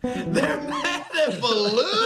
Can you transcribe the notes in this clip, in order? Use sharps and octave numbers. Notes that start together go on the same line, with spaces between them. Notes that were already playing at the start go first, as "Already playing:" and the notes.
B3
F#3
E3
C#4
D4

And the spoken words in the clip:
They're mad at balloons?